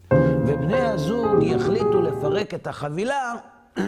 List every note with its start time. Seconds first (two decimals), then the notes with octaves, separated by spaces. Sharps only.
0.11 D#2 C#3 E3 C5
0.73 C5
1.23 G#4
1.33 C2 A#2 G4
1.49 F#4
1.64 G4
1.79 G#4
1.94 G4
2.25 G4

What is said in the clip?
ובני הזוג יחליטו לפרק את החבילה,